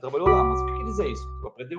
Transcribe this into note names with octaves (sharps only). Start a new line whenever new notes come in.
C2 F#4 B5 D6